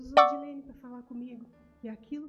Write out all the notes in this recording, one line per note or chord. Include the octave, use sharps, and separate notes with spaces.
D5 F#5 C#6 D6 E6